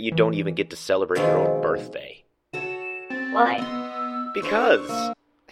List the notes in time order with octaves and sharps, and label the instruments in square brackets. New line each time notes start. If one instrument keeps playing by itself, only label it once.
[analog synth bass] E3
[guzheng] B2 D#3 F3 G#3 C4
[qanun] F#4 A4 C#5 [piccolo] E7
[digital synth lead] C4 [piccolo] A6
[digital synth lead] B3 [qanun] D#5 C6 [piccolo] E6
[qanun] D4 C5 D5 [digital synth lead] C#6
[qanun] A#3 [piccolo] E6